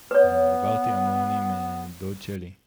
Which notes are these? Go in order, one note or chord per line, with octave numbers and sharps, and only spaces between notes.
B3 B4 C#5